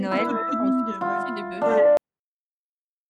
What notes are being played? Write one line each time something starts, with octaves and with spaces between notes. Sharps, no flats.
E4
F4
D4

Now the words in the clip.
Noël. le pudding, ouais. aussi des bûches. ouais.